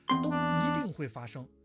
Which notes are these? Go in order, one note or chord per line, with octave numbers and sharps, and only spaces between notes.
E2 C4 C6
D4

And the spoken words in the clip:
都一定会发生，